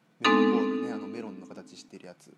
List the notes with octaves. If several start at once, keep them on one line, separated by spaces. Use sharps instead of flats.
G#3 B3 C4 D4 D#4 A4